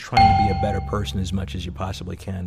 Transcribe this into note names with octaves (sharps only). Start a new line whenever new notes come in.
C#2 F#2 G5